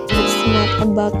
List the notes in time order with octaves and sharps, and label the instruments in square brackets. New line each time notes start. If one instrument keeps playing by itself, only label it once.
[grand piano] G#3 A#3 [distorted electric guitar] B4 E5 [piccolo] E6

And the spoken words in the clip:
it's not about